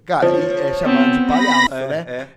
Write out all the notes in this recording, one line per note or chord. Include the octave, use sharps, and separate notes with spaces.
F3 C#5
B3 C4
B3 B5 A#6